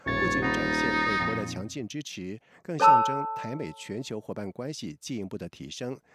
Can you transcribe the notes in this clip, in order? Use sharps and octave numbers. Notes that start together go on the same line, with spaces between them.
D#1 A1 F2 A#2 C#5 A6
D#4 F#5 A#5 B5
F2 A#2
A4 C#5 A5 B5 E6